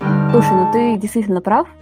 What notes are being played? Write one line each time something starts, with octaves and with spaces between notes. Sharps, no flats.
G2 D3 G3 D#4 G5 F6
G#2 A5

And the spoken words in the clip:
Слушай, ну ты действительно прав.